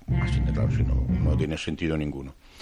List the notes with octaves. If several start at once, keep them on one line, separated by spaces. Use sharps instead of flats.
C2 A2 F3
B1 A2 D#3
D#1 A1 F2 C3
B1
E2 A2 F3 F#3
C#2 B2 G3 C#4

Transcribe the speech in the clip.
así de claro, si no, no tiene sentido ninguno.